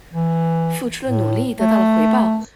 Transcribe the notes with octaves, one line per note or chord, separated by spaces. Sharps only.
E3
A2
A3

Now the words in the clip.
付出了努力得到了回报，